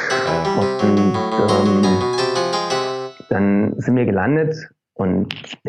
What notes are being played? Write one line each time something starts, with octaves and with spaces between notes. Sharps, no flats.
C3 E5 F#5
E3
G3
C3
F#3
F#3
A2
A2
F#3 A#5 C6
F#3
B2 G#5 A#5
B2
G#5
C3 G5 A5
F3 F#5 G#5
G#3 F5 G5
C3 E5 F#5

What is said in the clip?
Ja. Und ähm, dann sind wir gelandet und